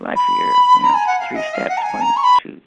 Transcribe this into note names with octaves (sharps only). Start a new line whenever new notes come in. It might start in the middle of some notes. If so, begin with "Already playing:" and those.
B5
A#5
G#5
F#5
F5
F5
D#5
F5
F#5
A#5
G#5
A#5
C#6
B5